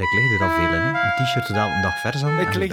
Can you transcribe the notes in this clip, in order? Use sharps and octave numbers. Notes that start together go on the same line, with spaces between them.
B5
E4
F5
G#5
A4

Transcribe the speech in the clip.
Ik lig er al veel in, hè. Een t-shirt tot elke dag vers aan. Ik een lig